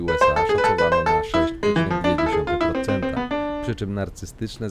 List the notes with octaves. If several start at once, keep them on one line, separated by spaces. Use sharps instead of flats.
B4
C5
A4
G#4
B4
A4
B4
C5
A4
E4
G#3
E3
F3
D4
E4
A4
G#4
F4
E4
C4
C4
C4
B3
D4